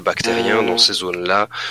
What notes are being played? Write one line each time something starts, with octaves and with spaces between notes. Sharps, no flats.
A#2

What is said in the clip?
bactérien. Dans ces zones-là,